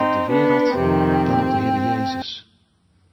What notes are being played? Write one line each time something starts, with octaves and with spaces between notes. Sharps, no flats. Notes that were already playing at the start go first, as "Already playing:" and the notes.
Already playing: C4 D#4
B3 D4
F2 C3 D#3 C4